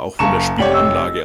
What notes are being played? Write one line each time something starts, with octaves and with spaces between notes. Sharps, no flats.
F#1 F5 A5 A#5 C#6 E7
F1 G4 C#5 D5 F#5 F#7
D#5 E6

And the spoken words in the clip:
auch von der Spielanlage.